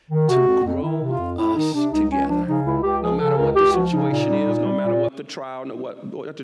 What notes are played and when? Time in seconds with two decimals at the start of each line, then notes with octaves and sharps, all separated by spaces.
0.10 D#3
0.28 C3 F#4
0.47 F2
0.64 F2
0.82 D#3 E4
1.01 C3
1.10 F4
1.19 F2
1.37 F2 E4
1.56 D#3 D#4
1.74 C3 D4
1.92 C#2 D#4
2.10 C#2 C#4
2.28 F3 D4
2.46 C#3 D#4
2.64 C#2 E4
2.83 C#2 G4
3.01 F3 G#4
3.19 C#3 A4
3.37 C#2 A#4
3.55 C#2 G4
3.73 F3 F#4
3.91 C#3 D#4
4.10 A#2
4.28 G3
4.46 A#2
4.64 G3
4.83 A#2